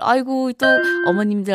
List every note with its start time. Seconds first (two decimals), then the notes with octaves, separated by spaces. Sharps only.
0.63 D#5 G6
0.77 F4